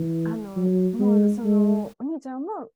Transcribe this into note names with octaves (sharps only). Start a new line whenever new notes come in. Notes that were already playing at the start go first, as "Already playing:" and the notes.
Already playing: E3
F#3
G#3
G#3